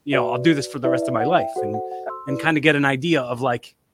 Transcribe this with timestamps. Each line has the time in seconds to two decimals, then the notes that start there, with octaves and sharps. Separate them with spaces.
0.13 F#4 B4 D5 E5
0.84 E4 B4 D5 E5
1.02 E5
1.20 F#5
1.38 E5 G5
1.56 F#4 A4 C5 F#5
1.74 F#5
1.91 F#5
2.09 C6 E6
2.28 E4 B4 D5